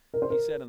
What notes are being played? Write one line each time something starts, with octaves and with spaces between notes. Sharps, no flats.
A#4
C5
A#4